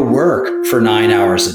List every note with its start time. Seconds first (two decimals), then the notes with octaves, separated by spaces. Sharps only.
0.08 D4
0.17 G4
0.21 F4
0.34 G4
0.47 F4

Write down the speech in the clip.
work for nine hours a